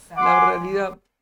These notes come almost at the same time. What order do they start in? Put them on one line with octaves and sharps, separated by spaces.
F#5 D6 C6 G#5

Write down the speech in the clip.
La realidad,